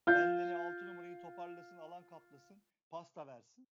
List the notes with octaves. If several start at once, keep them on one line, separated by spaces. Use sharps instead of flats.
F4 G6